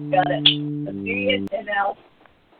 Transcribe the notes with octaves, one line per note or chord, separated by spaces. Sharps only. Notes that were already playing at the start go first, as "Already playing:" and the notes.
Already playing: D3
G2